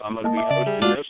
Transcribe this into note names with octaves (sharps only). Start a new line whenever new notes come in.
A#3 D#5 A5
E5 D6
C#3 D5
G3 G#4
G#3 D4 F4 F#4 A6